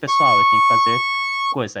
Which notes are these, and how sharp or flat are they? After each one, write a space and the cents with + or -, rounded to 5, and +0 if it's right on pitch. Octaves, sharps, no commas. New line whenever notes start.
C#6 -10